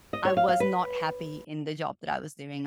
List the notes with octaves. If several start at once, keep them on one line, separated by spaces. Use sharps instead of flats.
D#5
C#5
F5
F5
B4